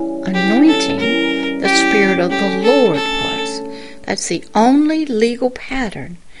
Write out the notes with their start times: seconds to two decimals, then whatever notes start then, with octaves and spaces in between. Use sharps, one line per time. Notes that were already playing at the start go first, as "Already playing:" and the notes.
Already playing: C#3 E3 G3
0.33 C#3 E3 G3 G4
0.67 A4
0.99 C#3 E3 G3 A#4
1.64 C#3 E3 G3 G4
2.29 D3 A3 C#4 G4
2.63 A4
2.95 D3 A3 C#4 A4